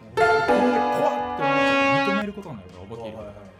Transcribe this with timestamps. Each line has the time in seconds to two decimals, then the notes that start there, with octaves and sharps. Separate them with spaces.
0.17 A4 F5
0.48 B3 D4 G#5
1.41 C#4